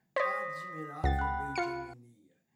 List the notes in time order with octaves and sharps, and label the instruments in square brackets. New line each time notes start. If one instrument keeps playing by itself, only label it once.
[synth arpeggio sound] C5 C#5 [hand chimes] D#6 A#6 B6
[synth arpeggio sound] C#2 A6 [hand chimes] F#5 G5
[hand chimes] B5 F#6
[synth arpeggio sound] F4 C#7